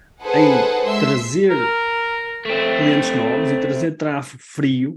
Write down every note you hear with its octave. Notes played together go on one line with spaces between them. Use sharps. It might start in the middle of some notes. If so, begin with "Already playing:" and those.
D#4 G#4 A4 B4 C5 F#5
G#3 E5 C6 E6
A#4
A3 C4